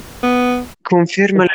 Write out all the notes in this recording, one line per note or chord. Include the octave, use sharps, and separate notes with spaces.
B3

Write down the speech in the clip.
Conferma.